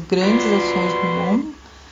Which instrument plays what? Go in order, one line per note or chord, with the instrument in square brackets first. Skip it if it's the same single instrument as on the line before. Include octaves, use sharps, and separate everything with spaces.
[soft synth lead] F4 [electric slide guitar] F#4 B4 D5 [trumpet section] C6